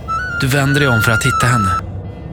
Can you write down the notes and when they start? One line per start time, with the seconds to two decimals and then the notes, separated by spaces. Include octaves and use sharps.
0.08 E6
0.19 F#6
0.30 F6
0.54 F#6
0.64 F6
0.68 F#6
0.82 F6
1.24 F6
1.32 E6
1.41 D#6
1.49 E6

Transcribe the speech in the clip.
Du vänder dig om för att hitta henne.